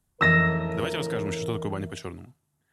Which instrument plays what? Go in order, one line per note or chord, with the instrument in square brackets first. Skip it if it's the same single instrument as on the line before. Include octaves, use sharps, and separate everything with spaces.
[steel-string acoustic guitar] F2 E3 D#5 [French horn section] A2 C#3 A#4 [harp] E6 A#6